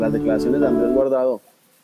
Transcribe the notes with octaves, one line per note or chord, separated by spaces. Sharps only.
D3
D4 F#4
A3
D4 F#4
D4 E4 F#4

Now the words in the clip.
las declaraciones de Andrés Guardado